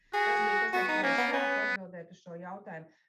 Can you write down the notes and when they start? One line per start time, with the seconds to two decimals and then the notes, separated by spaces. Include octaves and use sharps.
0.14 F#4 G#4
0.73 B3 F#4
0.89 D#4
1.03 A#3 C#4
1.18 B3
1.33 B3 C#4